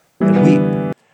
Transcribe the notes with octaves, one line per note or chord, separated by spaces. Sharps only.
E3 G3
B3
D3